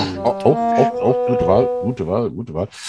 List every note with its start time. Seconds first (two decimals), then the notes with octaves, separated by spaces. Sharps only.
0.15 G3
0.52 A#3
0.91 B3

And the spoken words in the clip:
Auch, auch, auch, auch, gute Wahl, gute Wahl, gute Wahl.